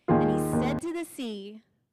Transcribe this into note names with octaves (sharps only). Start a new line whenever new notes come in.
D#2 D#3 F4 G#4
D#2 D#3